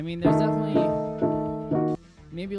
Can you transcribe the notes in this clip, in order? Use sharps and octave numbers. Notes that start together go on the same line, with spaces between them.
D#3 A3 D#4
D#3 A3 D#4
D#3 A3 D#4
D#3 A#3 D#4 F#4